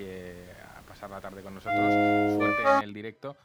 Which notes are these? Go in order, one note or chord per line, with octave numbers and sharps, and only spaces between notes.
G#2 F5
D5
C#4 D#5